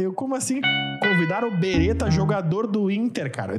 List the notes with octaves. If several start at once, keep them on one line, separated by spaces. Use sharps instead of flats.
C#2 F#5
B4
E2 C#4
D#3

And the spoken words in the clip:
Eu, como assim? Convidaram o Bereta, jogador do Inter, cara.